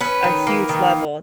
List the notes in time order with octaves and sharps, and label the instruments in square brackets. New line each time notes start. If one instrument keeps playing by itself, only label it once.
[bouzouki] C#4 B4
D#3
A#3
D#3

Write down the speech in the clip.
a huge level.